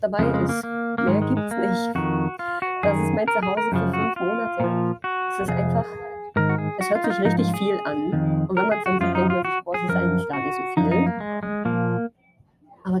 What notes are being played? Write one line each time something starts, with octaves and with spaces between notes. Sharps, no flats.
F2 C#3 F3 G#3
G#3
A#3
A#3
A#3
G#2 D#3 G#3
G#3
G#3
A#3
F2 D#3 F#4
F4
F#4
F#2 D#3 G#4
A#4
G#4
A#4
F#2 C#3 F3
F#4
F4
A#2 F3
F#4
F2 C3 G#4
G#2 D#3 A#4
F#4
G#4
F#4
F4
D#4
F4
G#2 F3 D#4
F4
G#4
F2 D#3
A#4
G#4
F#4
F#2 F3 F4
D#4
F4
F#4
G#4
F#2 F3 A#4
F#4
F#2 F3 D#4
D#4
A#3
G#3
G#3
A#2 F3 A#3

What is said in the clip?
dabei ist. Mehr gibt es nicht. Das ist mein Zuhause für fünf Monate. Es ist einfach, es hört sich richtig viel an. Und wenn man es dann sieht, denkt man sich, boah, es ist eigentlich gar nicht so viel. Aber